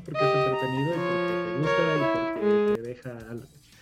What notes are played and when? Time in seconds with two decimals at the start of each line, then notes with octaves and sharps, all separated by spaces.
0.16 G4 D#5
0.54 A#5
0.92 F3 C#5
1.64 A#4 C#5
1.99 E4
2.40 G#3 G#4